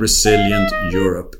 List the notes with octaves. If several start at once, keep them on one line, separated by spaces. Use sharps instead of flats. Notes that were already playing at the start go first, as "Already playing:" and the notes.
F#5
F5
E5
D#5
A#4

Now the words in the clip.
resilient Europe